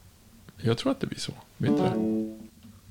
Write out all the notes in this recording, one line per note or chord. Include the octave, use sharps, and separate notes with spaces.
D3
F#3
A2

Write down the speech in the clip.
Jag tror att det blir så. Blir inte det?